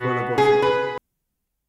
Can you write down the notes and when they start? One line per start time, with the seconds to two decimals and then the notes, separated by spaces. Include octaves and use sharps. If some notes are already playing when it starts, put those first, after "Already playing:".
Already playing: B2 B3 F#4
0.38 G#4
0.62 B4